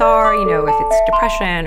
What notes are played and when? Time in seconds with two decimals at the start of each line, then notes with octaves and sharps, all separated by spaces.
0.01 D5
0.24 D6
0.46 A4
0.68 A5
0.91 E5
1.13 C6